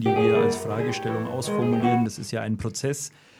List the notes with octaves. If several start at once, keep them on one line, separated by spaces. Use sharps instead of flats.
G4
F#2 G#4
D3 G3 A#3
F#2
D3 G3
G#4
A2 G4
E3 A3
G2
D#3 G#3
G#2 G#4
G4
E3 A3 F#4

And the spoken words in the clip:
die wir als Fragestellung ausformulieren, das ist ja ein Prozess,